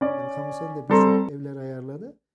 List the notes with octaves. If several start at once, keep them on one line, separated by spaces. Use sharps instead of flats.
C#4 D5
G3 C4 A4 A#5 C6